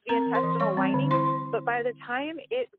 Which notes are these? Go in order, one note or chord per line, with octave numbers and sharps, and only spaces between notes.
C4 A#4 A#5
E3
C5 C6
E3
G3 C#5 C#6
C4
D3
E4 C5 C6